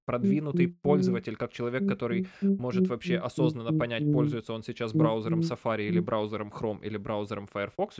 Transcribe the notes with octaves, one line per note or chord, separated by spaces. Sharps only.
G3
F3
F#3
G3
F#3
G3
F#3
F3
D#3
D#3
D3
D#3
E3
F3